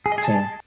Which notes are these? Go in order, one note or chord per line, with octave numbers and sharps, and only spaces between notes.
G#4
D#5
G#4
A5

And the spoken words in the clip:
Sim.